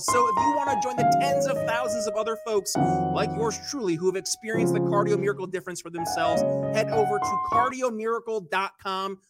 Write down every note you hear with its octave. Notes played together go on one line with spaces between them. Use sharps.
C6
A#5
G#5
F#2 D#3 G#3 F5
C#5
D#5
D#5
F2 D#3 F#3 F#5
C#3 F3 G#3 C4
G#5
F#5
F5
D#5
F#2 C#3 G#3 C#5
D#5
F#5
C6
C#6